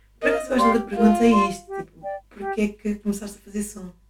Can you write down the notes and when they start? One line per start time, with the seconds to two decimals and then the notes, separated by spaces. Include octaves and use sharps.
0.22 A#4 D#5
0.58 G4 D5 F5 C6
0.95 F4 A#4
1.30 D5 F5 C6
1.67 G4
2.04 D5 G5
2.40 G4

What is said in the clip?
por acaso, eu acho que nunca te perguntei isto, tipo, porquê é que começaste a fazer som?